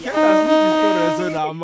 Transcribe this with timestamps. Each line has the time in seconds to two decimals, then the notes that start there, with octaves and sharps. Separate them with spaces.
0.14 D#4
0.48 D#4